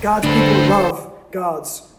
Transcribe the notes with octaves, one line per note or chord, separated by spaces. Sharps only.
D2 D4 A4 B4 C5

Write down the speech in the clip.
God's people love God's